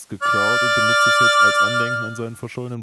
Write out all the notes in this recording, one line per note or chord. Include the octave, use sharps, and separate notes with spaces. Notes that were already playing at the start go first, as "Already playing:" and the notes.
D5 F6